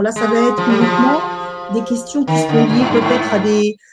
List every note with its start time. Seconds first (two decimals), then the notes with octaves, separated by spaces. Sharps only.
0.16 G#3
0.58 F3
0.70 G3
0.81 F3
2.27 D#3
2.49 D3
2.70 A#2
2.80 G#2
2.91 G2
3.01 G#2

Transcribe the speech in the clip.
Là, ça va être uniquement des questions qui seront liées peut-être à des